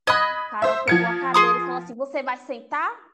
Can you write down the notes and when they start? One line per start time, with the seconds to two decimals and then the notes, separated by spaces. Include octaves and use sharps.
0.07 D#5 B5 D#6 F#6 G#6
0.62 C5 E5
0.88 F3 G#6 C#7
1.34 G#4 C6 D#6